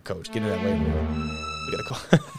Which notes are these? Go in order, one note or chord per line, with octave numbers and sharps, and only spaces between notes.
A3
D#2
E6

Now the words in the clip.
Coach. Get in that weight room. Look at the.